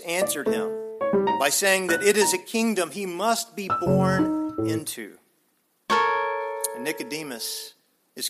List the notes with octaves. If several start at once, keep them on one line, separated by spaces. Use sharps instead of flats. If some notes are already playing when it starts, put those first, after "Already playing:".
D5
A3
C#5
G3
A#5
F#6
A#5
E6
F#1
D#4
A2
A4 A#4 C#5